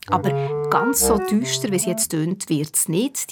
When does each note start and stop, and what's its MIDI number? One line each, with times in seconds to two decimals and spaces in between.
0.08 0.20 43
0.22 0.44 49
0.48 0.71 50
0.74 0.91 70
0.97 1.17 36
1.18 1.30 66
1.35 1.64 48
1.67 1.80 49
1.82 2.01 57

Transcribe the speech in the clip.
Aber ganz so düster, wie es jetzt tönt, wird es nicht.